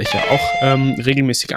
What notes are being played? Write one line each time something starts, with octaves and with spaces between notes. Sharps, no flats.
D5
G#5
E5
A4
F5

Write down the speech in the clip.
ich ja auch ähm, regelmäßig